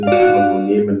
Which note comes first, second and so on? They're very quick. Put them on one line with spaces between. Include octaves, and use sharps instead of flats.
F5 D5 F#4